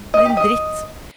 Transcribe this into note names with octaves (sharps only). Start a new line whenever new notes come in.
D#5
G4
D#5